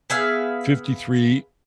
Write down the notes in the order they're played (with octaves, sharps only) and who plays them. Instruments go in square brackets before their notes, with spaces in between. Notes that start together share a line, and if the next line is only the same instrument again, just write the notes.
[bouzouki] B3 G#4 E5 F5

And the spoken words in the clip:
53